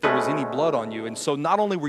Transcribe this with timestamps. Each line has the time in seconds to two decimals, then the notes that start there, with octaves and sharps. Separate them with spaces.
0.03 D2 B2 G#3 A3 C#4 B4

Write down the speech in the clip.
there was any blood on you and so not only were